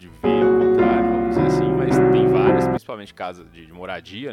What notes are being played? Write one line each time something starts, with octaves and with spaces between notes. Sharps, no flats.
C2 A#2 F#3 G#4
F#4
F#4
C2 A#2 F#3 F4
C2 C3 D#3 F#3
C2 C3 D#3 F#3 F#4
C2 C3 F3